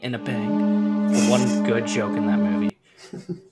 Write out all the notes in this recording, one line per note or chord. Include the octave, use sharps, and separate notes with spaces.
G#3 D4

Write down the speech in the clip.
In a bank. The one good joke in that movie.